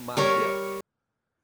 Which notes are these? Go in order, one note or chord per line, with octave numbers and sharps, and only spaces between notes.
G3 A#4 C#5